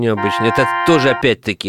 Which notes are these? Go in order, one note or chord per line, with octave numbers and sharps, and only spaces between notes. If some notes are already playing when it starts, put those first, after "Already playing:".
F4 G5 A#5 C6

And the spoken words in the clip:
необычный. Это тоже, опять-таки,